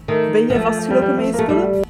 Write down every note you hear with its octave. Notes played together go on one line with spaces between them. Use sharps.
D#3 A3
D#3 A#3
F3 A3
A3
A3
G3
G3
A3
A#3
A3
G3 A3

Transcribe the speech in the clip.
Ben jij vastgelopen met je spullen?